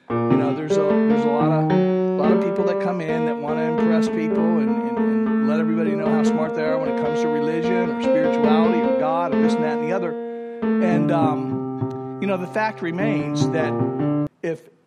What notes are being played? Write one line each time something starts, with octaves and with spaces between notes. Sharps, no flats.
A#2
C3
G3
A3
A#3
D#3
F#3
A3
G3
G3
A#3
A#3
A3
A3
G3
A3
A#3
A3
A3
G3
A3
A#3
A#3
C4
A#3
A#3
A#3
A#3
C4
A#3
A3
A#3
C4
A3
A#3
A3
D3
C3
C3
C3
D3
D3
C3
A#2
C3
D3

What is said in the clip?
You know, there's a there's a lot of a lot of people that come in that want to impress people and, and, and let everybody know how smart they are when it comes to religion or spirituality or God or this and that and the other. And um, you know, the fact remains that if